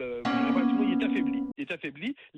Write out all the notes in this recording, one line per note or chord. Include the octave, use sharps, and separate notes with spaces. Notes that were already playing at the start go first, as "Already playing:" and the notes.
A#3 B3 C#4